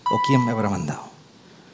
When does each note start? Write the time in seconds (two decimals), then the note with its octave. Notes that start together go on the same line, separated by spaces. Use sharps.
0.06 B5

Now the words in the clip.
¿O quién me habrá mandado?